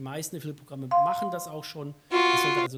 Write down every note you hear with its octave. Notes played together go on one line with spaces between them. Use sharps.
F5 C6
F4 F#4